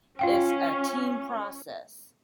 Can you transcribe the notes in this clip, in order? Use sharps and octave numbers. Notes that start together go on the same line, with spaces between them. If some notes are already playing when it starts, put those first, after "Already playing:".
C#4 F4 F5 G5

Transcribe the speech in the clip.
it's a team process.